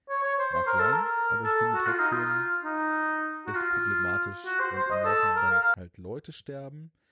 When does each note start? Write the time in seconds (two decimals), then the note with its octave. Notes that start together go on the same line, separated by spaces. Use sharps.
0.09 C#5
0.23 C#5
0.39 C5
0.54 C5
0.67 A#4
0.79 A4
0.92 A#4
1.45 A4
1.74 F#4
1.86 F4
1.99 D#4
2.13 F4
2.64 D#4
3.46 F#4
3.55 F4
4.46 F#4
4.60 C5
4.76 C5
4.91 D#5
5.05 A4
5.36 A#4
5.51 F5